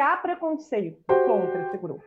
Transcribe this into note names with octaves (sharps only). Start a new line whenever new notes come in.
F#4 G4 C5 G5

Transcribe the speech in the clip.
há preconceito contra esse grupo.